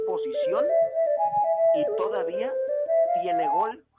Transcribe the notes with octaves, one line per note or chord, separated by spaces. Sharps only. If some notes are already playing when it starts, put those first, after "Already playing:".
Already playing: A4
D5
C5
D5
E5
E5
D5
G#5
G#5
E5
E5
D5
G#4
A4
B4
C5
D5
E5
F5
F5
G#5
A5